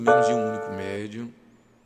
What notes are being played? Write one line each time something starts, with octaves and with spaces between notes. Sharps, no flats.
A4 D5 F5 D6 F#6